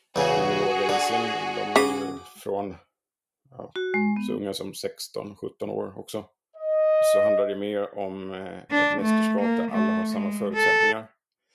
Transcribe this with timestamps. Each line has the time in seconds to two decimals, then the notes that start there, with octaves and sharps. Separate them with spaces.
0.16 E2 C#3 F#4 G#4
0.89 D3
1.76 C#3 D6 D#6
3.76 F#4
3.94 G#3
4.16 B3
6.56 D#5
8.71 D4
9.02 A3
9.41 A#3
9.72 A3
10.13 G#3
10.54 A4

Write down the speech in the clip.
juniorracing, de är ju från ja, mm. så unga som 16-17 år också. Så handlar det mer om eh, ett mästerskap där alla har samma förutsättningar.